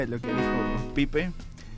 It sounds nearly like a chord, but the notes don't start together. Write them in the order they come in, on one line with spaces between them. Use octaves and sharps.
B3 D#4 G#3 F#4